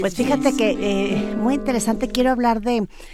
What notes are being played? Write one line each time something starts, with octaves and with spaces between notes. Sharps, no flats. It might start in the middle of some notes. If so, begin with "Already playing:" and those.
C4 D4 A4 F#5
C4 G4 A4
G#3 A3 B3 C#4 G4 A4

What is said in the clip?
Pues fíjate que eh, muy interesante, quiero hablar de,